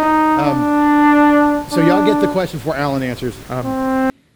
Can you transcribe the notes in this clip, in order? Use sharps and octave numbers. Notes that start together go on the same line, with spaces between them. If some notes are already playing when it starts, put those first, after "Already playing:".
Already playing: D#4
D4
D4
C4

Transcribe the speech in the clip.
Um, so y'all get the question before Alan answers. Um,